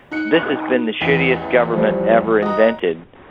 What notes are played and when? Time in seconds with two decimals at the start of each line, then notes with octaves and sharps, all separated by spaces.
0.11 D#4 F#6 C#7
1.01 A1 E2 E3
1.74 F3 G3
2.42 F#4 D#5 A#5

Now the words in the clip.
this has been the shittiest government ever invented,